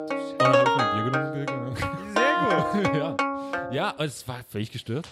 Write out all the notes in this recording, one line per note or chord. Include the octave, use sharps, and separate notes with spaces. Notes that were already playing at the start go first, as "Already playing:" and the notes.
Already playing: D#3
C#4
D#5
C#4
C#5
A#4
D#3 G#4
D#3
C#4
C#4
D#3 F4
D#3
C#4
C#4
F3